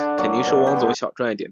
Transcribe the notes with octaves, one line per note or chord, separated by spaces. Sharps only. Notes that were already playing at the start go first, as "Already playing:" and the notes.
Already playing: D3 D4
F#3 A#3
B2
G4
G#3 B3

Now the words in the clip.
肯定是汪总小赚一点。